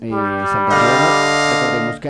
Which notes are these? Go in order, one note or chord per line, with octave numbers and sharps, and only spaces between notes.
G3
D3 D#5 F5